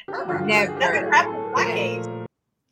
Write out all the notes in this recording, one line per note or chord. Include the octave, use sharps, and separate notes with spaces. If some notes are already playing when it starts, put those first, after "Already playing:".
G4
F#4
G2 D3 G3 F4
F#4
G4
G#4
G4
A2 F#3 A3 G#4
A4
A#2 F3 A3 A#4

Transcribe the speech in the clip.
it. Never. Never happened in my Never. case.